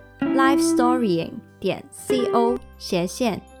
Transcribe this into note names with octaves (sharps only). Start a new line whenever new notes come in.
C#4
E4
G#4
G4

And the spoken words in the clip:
lifestorying 点 co 斜线。